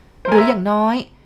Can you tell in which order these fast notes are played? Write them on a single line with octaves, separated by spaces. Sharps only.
C5 A#4 G#5 A#5 E5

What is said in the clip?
หรืออย่างน้อย